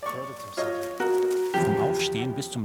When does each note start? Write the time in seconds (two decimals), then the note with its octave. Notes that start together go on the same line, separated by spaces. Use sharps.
0.03 D5 C#6
0.57 F4 C#5 D#5
1.00 F#4 A#4
1.54 E2 C#3 F3 G4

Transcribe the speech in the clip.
Pferde zum Satteln. Vom Aufstehen bis zum